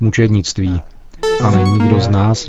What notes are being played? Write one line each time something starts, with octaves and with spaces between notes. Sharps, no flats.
A4
B2
F#3
C#6
A#3
A#2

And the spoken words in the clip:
mučednictví, ale nikdo z nás